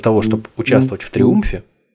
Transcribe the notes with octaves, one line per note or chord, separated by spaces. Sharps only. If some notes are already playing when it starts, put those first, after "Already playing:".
A2
C3
B2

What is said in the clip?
того, чтобы участвовать в триумфе